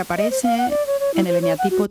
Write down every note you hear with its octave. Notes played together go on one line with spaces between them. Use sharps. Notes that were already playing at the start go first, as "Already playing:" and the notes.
D#5
C5
F5
F#5
D5
C#5
C#5
E4
C5
C#5
F#5
F#4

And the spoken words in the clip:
aparece en el eneatipo